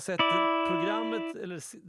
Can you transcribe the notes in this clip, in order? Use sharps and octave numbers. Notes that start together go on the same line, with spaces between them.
E4 D5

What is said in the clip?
sett programmet, eller